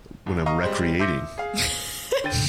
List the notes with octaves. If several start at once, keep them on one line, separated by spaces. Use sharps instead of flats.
C2
D#5 F5 A#5 C#6 D#6
G3 G#3 C5
E5 C6 D6 G6 A#6 C#7
G#4 F5
D3 G5 A6 D#7